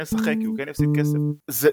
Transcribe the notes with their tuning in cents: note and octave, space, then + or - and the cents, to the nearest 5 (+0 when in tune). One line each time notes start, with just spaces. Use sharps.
A3 +5
D3 +20